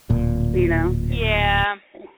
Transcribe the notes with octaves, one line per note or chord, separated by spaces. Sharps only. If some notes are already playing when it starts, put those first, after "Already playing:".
D1 A#2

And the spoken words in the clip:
You know? yeah.